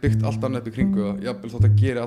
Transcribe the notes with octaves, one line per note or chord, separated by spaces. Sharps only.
A2
G3
G#2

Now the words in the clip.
byggt allt annað upp í kringu það, jafnvel þótt að gera